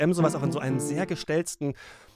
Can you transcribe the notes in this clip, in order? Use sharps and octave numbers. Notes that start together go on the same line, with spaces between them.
E3 G3 A#3
E3
D3 F3 A3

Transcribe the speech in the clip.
M sowas auch in so einem sehr gestellten